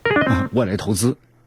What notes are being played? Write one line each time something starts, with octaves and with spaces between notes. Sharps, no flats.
A#4
G#4
D4
D#5
C4